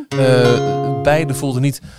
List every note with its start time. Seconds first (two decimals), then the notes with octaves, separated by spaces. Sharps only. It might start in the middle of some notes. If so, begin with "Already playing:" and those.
0.11 C#3
0.45 F4